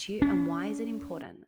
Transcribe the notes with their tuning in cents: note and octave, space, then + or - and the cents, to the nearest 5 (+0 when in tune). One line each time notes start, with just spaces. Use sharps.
C#4 +40